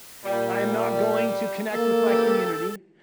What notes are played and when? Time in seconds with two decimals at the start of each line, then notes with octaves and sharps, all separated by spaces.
0.25 A#2 G3
1.72 A#3 A4
2.05 C#3 E3 G4